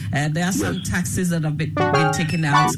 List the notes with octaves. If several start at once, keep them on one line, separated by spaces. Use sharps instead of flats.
D4 F#4
G#4 C#5 G5 F6
A#6
E7
F#5 A5 B5 C#6 D6 F#6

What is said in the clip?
Uh, there are some yes. taxes that have been, been taken out.